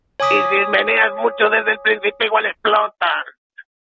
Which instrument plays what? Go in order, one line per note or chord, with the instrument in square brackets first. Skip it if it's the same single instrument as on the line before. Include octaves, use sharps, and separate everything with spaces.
[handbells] C#5 G#5 D6 D#6 B6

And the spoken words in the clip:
y si meneas mucho desde el principio igual explotan.